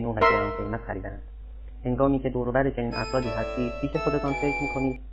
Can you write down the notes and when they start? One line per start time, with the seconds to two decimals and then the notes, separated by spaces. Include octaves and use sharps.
0.21 A#4 E5 C6
2.92 A4 D#7
3.24 A2 D5 E5
3.95 A4 E5 E6
4.28 B2 G#5 D7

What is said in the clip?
نو و گران قیمت خریدند هنگامی که دوروبر چنین افرادی هستید پیش خودتان فکر می‌کنید